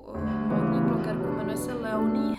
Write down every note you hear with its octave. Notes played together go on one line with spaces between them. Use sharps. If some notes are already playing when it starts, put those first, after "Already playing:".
D2
C#3 E3 B3
B2
F#3 B3 D4
B2
A3 D4 A4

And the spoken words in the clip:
uh, módní blogerku, jmenuje se Leonie